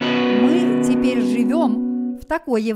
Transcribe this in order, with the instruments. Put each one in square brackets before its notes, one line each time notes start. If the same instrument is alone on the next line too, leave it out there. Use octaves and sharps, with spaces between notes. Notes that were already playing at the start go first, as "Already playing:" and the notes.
[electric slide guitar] B3 C#4 F#4 B4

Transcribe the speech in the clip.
мы теперь живем в такое